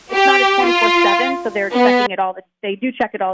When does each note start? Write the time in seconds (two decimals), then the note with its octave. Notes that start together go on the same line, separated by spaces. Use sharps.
0.11 G4
0.65 F4
1.73 B3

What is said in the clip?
It's not a 24/7, so they're checking it all the they do check it all